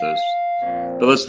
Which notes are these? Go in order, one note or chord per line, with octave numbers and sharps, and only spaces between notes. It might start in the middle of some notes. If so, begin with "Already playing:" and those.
Already playing: F5
A#2 F3 C4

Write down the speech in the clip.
those. But let's